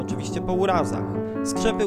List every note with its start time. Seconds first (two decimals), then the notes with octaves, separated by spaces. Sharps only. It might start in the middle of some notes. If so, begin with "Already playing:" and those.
Already playing: G2 F#3 A3
0.10 A1
0.31 F#3
0.53 A3
0.73 G2
0.94 A1
1.14 A3
1.35 C#4
1.55 F#3